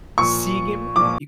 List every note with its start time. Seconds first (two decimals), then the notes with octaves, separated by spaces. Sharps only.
0.18 A#2 F3 C#6
0.96 A#2 F3 D6